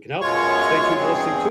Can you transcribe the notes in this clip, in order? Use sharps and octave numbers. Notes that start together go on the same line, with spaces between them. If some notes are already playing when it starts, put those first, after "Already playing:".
F#2 B2 G#3 F4 C#5 C#6
E2 G2 C4 G#4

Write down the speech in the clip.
can help. Stay tuned to listening to